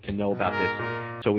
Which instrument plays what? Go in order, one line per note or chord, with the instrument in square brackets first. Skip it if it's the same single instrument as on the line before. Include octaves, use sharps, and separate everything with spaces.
[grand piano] B2
G#2
[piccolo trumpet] A#4
[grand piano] A#2 [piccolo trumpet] A#4